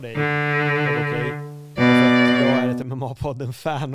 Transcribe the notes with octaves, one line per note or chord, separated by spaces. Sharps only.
D3
B2 D5